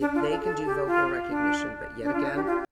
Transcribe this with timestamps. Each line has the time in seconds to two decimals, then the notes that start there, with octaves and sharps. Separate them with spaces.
0.01 D4
0.15 F4
0.30 A4
0.44 A4
0.65 G4
0.86 F4
1.29 D4
2.03 D4
2.13 F4
2.24 D4
2.36 G4
2.47 F4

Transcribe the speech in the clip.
if they can do vocal recognition, but yet again,